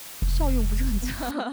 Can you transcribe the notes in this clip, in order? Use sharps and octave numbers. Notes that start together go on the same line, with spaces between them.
F1